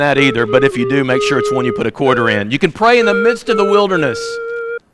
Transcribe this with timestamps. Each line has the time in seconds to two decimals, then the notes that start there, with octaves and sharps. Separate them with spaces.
0.14 A4
0.37 A4
0.47 G#4
0.72 F#4
0.77 G4
1.10 G#4
2.05 B4
2.99 A#4
3.46 A4
3.89 B4
3.93 A#4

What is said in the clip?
that either, but if you do, make sure it's one you put a quarter in. You can pray in the midst of the wilderness.